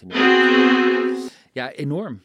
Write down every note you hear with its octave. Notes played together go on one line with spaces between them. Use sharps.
B3 C4 F#4 G#4